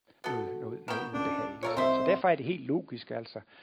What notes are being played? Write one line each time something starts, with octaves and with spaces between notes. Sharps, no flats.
B3 F#4 A4
B3 A#4 G5 C#6 E7
C#2 D4
A#2 A4 A#4 C#5
C2 C5 D#5 E5